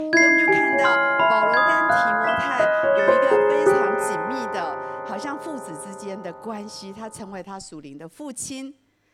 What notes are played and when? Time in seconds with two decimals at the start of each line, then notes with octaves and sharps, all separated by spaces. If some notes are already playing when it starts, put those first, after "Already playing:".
Already playing: D#4
0.13 E4 G#6 C7
0.48 G4 G#5
0.72 C#5
0.84 C6 F6
1.19 E5 B5
1.43 D#5
1.54 D#6 G#6
1.66 E5
1.89 F5 F#6
2.24 E5 B6 E7 G7
2.59 D#5 F#6
2.83 C#5
2.95 A6 C#7 E7 G7
3.08 C5
3.30 G#4 A#5
3.66 G4 D#6 F#6 B6 D7
4.01 A5